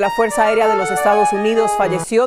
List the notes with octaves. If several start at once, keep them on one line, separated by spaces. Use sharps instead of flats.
A#5
D5
F6
A4
F#5
D5
G#5
D#5
G#4
E3